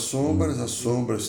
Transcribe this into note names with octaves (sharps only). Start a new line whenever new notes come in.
F#2
B2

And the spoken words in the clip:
sombras, as sombras